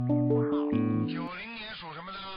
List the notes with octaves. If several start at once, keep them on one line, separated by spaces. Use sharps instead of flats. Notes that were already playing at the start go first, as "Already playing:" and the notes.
Already playing: B2
D4
A4
D4
A2 B3
E3